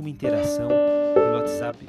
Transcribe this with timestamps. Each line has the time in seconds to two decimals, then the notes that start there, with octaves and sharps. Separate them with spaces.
0.24 D4
0.70 D4
1.16 A4